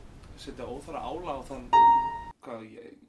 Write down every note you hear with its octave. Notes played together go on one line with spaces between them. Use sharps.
A#5